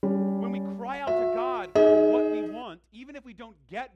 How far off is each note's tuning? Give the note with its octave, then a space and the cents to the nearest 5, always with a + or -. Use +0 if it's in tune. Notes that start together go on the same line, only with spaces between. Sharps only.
G3 +0 C#4 +20
F#4 -40 E5 +0
D#4 +0 G#4 +15 D#5 +45